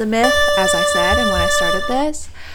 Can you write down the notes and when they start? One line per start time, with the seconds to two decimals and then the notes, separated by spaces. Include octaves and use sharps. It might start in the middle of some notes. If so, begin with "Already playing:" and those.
0.24 D5 A6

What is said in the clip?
a myth, as I said, and when I started this.